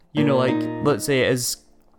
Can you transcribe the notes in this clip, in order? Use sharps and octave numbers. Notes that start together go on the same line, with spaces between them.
A#2
D#4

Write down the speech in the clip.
You know, like let's say it is